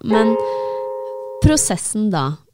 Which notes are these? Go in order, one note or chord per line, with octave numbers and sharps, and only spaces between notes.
G#4 A4 C5 A#5